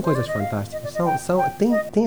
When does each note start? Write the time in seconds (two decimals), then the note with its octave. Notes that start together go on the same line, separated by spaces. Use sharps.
0.03 C5
0.15 D5
0.27 D#5
0.40 F5
0.72 D#5
0.84 D5
0.94 D#5
1.05 G5
1.38 G5
1.70 D#5